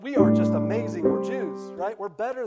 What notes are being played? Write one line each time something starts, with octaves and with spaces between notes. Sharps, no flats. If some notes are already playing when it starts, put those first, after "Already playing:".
A2 G3 D4
G3 C4 G4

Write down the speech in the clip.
we are just amazing. We're Jews, right? We're better